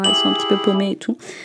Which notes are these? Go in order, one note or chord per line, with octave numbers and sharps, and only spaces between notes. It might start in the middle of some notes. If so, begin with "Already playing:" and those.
E4 G4 G#4 F#7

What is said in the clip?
Ils sont un petit peu paumés et tout.